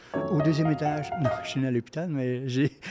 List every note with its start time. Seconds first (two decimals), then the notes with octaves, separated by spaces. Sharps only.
0.14 F2 D#3 F#3 A3 C#5
0.40 D#5
0.65 F5
0.85 F#5
0.91 F5
1.12 F5
1.25 D#5
1.31 F5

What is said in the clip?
Au deuxième étage, non, je suis né à l'hôpital, mais j'ai